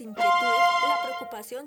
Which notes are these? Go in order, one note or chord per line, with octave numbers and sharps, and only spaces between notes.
F5 C6